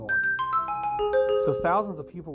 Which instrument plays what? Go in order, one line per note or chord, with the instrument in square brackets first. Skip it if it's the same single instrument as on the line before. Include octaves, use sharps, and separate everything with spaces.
[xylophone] G6
G6
C6
E6
G#5
G#5
G#4
C5
G#4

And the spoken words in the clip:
on. So thousands of people